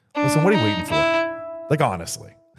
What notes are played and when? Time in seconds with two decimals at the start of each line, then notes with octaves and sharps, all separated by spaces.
0.16 D4
0.53 D#4
0.90 E4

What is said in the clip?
listen, what are you waiting for? Like, honestly.